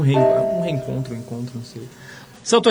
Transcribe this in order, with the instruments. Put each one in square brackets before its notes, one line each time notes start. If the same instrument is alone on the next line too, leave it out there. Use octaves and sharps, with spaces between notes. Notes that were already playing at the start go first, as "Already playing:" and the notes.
[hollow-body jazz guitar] D#4 E5 A5 [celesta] G4 D#5